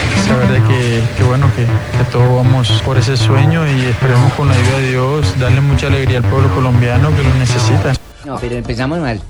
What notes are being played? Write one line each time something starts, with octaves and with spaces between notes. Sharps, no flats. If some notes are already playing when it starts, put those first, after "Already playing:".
G3
A3
G3
A2
G2
G2
A2
B2
B2
A2
A2
A2
A2
C3
B2
A2
G2
F#2
G2
E2
F#2
G2
G2
G2
F#2
G2
F#2
G2
F#2
E2
B2
A2
G2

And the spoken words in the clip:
Saber de que, que bueno, que, que todos vamos por ese sueño y esperemos con la ayuda de Dios darle mucha alegría al pueblo colombiano que lo necesita. No, pero empezamos mal.